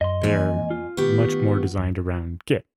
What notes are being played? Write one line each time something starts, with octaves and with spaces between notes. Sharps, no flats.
F#2 D#5 C6
F2 E3 F3 G#3 A#3 C4 G#5
F4
D#3 A3 B3 G4 C#6
D#2 F3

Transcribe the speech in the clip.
they are much more designed around Git.